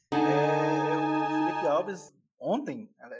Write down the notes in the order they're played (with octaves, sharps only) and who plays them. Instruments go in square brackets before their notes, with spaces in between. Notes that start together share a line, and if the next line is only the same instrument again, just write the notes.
[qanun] D3 [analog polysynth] D#4 G#5 A5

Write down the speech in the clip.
É, eu, o Felipe Alves, ontem,